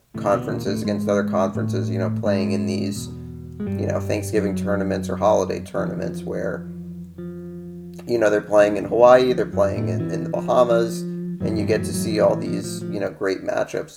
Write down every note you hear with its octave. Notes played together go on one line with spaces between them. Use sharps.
D2 A2 C3 E3 A3
B2 B3
A#2 A#3
A2 A3
G#2 G#3
A2 A3
G#2 G#3
E2 B2
G#3
G2 G3
F#2 F#3
F2 C#3 E3 F3
F3
D2 D3
F3
F#2 F#3
A2 A3
E3
F3
F3
B1 F#2 A2 E3 F#3
G2 G3
F#2 F#3
F#2 F#3
F3
E3
F3
F3
F3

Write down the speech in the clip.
conferences against other conferences, you know, playing in these, you know, Thanksgiving tournaments or holiday tournaments where, you know, they're playing in Hawaii, they're playing in, in the Bahamas, and you get to see all these, you know, great matchups.